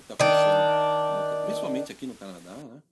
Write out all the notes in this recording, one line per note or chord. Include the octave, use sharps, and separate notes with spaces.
D#3 D4